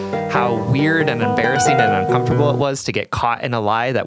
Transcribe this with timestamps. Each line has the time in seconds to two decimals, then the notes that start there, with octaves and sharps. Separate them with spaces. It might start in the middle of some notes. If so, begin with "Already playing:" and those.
Already playing: G2 G3
0.13 D#3 F5
0.35 G3
0.57 G2
0.79 D#3
1.00 D#3
1.22 B3
1.44 B3 G5
1.55 F#5
1.65 D#3 F5
1.78 F#5
1.87 D#3
2.09 B2
2.31 B2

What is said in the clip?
how weird and embarrassing and uncomfortable it was to get caught in a lie that